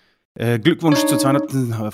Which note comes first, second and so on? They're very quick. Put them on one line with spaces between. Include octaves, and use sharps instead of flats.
D4 C#5 D#4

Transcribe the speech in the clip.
äh, Glückwunsch zur 200.